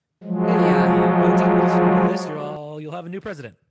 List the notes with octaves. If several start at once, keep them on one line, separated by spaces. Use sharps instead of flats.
F3 F#3 G#3